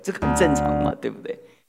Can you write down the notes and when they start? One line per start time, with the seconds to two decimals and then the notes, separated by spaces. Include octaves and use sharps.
0.22 D2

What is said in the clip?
这个很正常嘛，对不对？